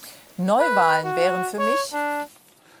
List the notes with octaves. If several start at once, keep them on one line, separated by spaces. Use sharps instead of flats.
B4
F#4
C#5
D4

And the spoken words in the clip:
Neuwahlen wären für mich